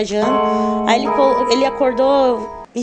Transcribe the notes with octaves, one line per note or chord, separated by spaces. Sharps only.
G#3 A3 F#5
E4 G#4 A#4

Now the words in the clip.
adiando. Aí ele, ele acordou em